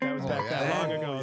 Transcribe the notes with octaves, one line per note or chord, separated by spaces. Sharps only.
C4
F#2
B5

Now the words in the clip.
That was Oh, back yeah. that long Oh, ago.